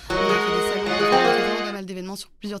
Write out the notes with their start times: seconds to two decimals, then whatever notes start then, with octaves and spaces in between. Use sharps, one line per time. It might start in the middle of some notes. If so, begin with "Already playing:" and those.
0.10 F#3 F#4 A#4 D#5 F#5
0.29 G#3
0.86 F#3 F4 G#4 D#5 F#5
0.99 G#3
1.12 C4
1.24 A#3